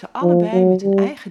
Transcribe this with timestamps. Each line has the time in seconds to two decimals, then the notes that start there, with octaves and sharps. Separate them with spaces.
0.22 F3
0.53 F#3
0.83 G3